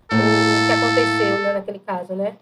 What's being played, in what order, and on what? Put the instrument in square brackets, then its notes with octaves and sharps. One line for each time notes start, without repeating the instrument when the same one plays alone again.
[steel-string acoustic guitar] A2 A#3 [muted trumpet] A4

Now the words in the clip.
O, o que aconteceu né, naquele caso, né?